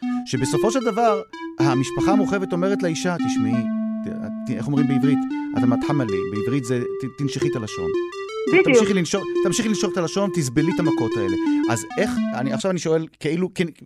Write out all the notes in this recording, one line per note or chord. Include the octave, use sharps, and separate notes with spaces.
B3
D4
F4
A4
A4
E4
E4
F4
F4
E4
C4
C4
C4
A3
B3
C4
D4
C4
E4
G4
G4
F4
G4
F4
G4
A4
G4
G4
F4
F4
E4
D4
E4
E4
F4
E4
D4
E4
B3
A3